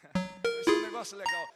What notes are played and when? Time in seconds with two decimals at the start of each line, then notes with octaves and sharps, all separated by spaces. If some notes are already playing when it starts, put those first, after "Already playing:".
0.15 F#3
0.45 A#4
0.67 E4 F4 G#4
1.26 A#5 A#6